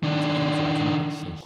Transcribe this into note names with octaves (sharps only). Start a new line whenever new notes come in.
D#3 D4